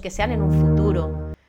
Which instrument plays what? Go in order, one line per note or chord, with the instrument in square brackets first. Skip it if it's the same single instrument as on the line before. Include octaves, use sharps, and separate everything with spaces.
[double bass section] D#2 D#3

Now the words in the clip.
que sean en un futuro.